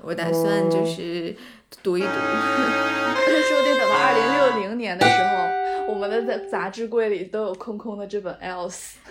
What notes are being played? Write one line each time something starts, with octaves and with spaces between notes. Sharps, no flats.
E3
A2 C#4 D#4
C5
G#2 C#3 C#5 F#5 B5
G4 F#5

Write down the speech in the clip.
我打算就是读一读。说不定等到二零六零年的时候，我们的杂杂志柜里都有空空的这本 Else。